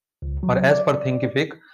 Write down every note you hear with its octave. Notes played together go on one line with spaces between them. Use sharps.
C#2
F#3
D5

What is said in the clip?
और एज पर थिंकिफिक